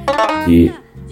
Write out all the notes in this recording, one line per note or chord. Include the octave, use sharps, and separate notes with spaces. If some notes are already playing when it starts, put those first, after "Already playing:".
C#4
D4
A3
G#3
D#4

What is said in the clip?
que